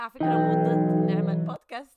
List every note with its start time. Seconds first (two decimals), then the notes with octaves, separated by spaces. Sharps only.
0.20 B1 E3 F#3 D#4 G5